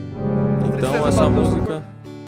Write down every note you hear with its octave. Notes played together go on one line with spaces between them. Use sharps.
F#1 C#3 F3 G3 G#3
G1 C2 G#2 F#3 B3 C#4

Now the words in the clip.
A então essa música.